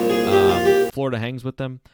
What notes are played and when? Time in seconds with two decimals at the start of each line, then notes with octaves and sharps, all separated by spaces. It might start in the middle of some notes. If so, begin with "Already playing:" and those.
Already playing: C2 A#2 F3 A#3 C#4
0.10 G#4
0.31 G4
0.49 F4
0.65 G4